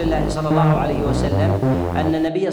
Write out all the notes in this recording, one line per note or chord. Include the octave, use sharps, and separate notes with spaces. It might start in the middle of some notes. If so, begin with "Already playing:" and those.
G#1
D#3
F1
F#1
B1
G2
C3
F2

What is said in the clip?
الله صلى الله عليه وسلم أن النبي